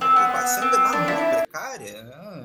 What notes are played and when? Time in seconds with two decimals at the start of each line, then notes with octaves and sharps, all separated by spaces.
0.01 C4
0.16 B3
0.62 C4
0.93 D4
1.08 E4